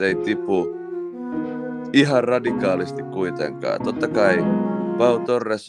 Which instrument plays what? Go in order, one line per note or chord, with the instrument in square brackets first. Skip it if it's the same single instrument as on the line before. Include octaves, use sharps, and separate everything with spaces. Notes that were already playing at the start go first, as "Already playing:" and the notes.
[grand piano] F3 [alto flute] G#4
[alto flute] F#4
F4
G#4
F#4
F4
B3
[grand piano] D#3
[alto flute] C#4
F4
F#4
G#4
[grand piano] B2
[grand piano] C#3 [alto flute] F#4
[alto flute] G#4
F#4
F4
[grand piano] B2
D#3
[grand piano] F3 [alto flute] C#4
[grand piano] F#3
G#3
[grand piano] F#3 [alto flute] B3
[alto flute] C#4
F#4
F4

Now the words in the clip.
ei tipu ihan radikaalisti kuitenkaan. Totta kai Pau Torres